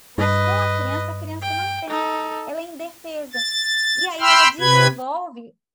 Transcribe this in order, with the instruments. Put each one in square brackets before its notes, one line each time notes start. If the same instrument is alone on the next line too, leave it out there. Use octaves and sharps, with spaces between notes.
[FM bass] G2 [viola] B4 D#5
[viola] G5
D#4 A4
[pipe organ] A6
G5 B5 C6 E6 F6
C3 B4 B5 G#6